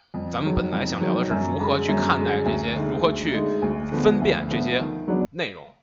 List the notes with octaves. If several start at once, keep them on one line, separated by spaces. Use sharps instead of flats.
F2
D#3 F#3
F2
D#3 F#3
F#2
D3 G#3
F#2
D3 G#3
D2
D3 G#3 D#4
D2
D3 G#3 D#4
D2
D3 F3 B3
D2
D3 F3 B3
D#3
F#3 B3 D4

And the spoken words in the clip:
咱们本来想聊的是如何去看待这些，如何去分辨这些内容。